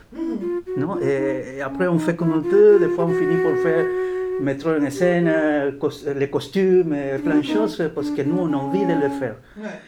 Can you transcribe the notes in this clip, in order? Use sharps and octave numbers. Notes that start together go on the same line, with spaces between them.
E4
F4
F#4
F4
D#4
C#4
D#4
E4
F4
F4
G4
F#4
G4
G4
D#4
D4
D#4
D4
D4
C#4